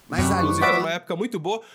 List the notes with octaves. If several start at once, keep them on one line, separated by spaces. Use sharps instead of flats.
F#2 G3 A3 B4
F3 D4 C#6
B3 D5 E5 F#5 C#6 D6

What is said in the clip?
Mas e, inclusive foi... era uma época muito boa.